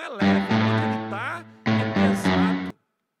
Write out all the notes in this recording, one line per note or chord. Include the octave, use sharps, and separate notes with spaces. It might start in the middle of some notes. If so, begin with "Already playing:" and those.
G2
A2
A2
G2
F#2